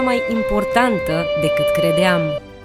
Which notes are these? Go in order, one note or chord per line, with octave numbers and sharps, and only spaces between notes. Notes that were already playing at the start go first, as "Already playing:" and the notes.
Already playing: C5
C5
D5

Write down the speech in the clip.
mai importantă decât credeam.